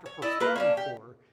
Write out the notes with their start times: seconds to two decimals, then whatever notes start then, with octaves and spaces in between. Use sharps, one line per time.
0.06 C#5
0.22 E4 D5 D#5
0.40 A#3 F4 A#4 B4
0.56 A#3 C#4 D4
0.77 G4